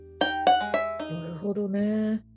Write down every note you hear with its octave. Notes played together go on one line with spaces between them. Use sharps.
D#4 G5
F#5
G#3
E5
D#4